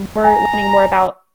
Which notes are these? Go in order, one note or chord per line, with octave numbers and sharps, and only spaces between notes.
G#5 A#5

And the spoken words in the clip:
more learning more about